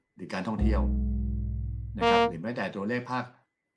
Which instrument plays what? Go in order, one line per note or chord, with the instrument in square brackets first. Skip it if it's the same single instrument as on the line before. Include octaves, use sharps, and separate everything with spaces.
[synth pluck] B1 G#2
[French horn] A#3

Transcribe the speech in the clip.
หรือการท่องเที่ยวนะครับหรือแม้แต่ตัวเลขภาค